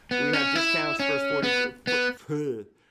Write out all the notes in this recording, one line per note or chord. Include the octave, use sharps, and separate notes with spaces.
B3
C#4
E4
C#4
B3
B3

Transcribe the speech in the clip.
We have discounts first 40 for, for